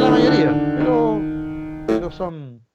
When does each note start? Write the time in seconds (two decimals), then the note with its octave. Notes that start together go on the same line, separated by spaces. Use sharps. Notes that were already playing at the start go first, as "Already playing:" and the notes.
Already playing: A2 D3
0.09 D#3
0.27 D3
0.80 D#3
1.88 A2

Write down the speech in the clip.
la mayoría, pero, pero son,